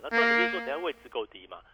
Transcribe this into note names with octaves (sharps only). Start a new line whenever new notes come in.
A#3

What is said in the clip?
那重点就是说，人家位置够低嘛。